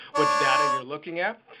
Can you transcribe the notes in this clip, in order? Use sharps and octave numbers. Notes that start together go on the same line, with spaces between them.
D4 C#5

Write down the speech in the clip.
which data you're looking at.